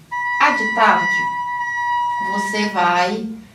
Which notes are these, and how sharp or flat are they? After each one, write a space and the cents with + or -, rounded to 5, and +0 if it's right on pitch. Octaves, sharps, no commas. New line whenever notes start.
B5 -20
B5 -40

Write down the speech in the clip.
A de tarde, você vai